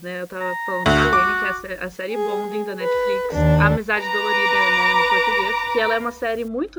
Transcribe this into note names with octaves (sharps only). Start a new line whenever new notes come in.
A#5
D2 F#4
D6
G#4
B4
D#2 D4
B4 A#5 D6